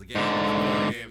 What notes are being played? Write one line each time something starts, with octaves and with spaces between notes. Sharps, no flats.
G#2 D3